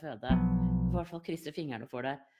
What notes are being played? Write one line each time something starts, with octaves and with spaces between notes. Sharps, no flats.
B1 F3 F#3 B3